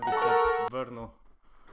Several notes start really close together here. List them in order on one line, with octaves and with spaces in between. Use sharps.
A#5 F#5 A4 C#6 A#4